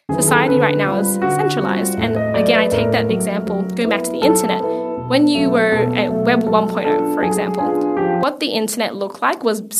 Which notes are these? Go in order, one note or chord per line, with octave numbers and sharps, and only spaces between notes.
D#3 F#3 B3 E4 G#4
A4
D3 B4
G3 C4 F4
D3 F#4
G3 C4 F4
A2
D#5
F#3 A3 D5
B4
A2 A#4
F#3 A3
F#3
B3 E4
F#3 A4
B3 E4
B2
F#3 A3
B2 A4
F#3 A3
F#3 A4
B3 D4 F4 A4
F#3 G#4
B3 D4 F4 G#4
F3 G4